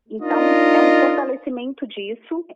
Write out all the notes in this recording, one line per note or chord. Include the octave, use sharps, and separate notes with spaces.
D4 D#4 F4 A#4 D#5